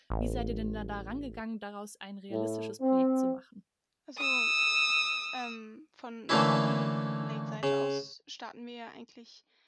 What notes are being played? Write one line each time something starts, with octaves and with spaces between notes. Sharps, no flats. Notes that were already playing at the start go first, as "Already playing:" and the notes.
A1
A2
C4
D#6 E6
D3 E3 A3 A#3 C#4 E4
C#3